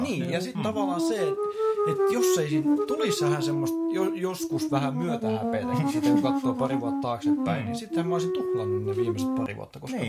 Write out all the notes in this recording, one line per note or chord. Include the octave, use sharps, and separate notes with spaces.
F3
F#3
G#3
A3
C#4
E4
G4
G#4
A4
G#4
G4
F#4
D#4
D4
G#4
G#4
A4
G#4
F4
E4
E4
E4
D#4
D4
C4
B3
A#3
A3
A#3
B3
C#4
D#4
D4
C#4
C4
B3
C#4
C#4
D4
C4
B3
A#3
E4
F#4
G4
F#4
F4
C4